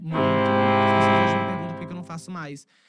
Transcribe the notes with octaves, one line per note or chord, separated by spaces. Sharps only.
G#2 C3 C4 E4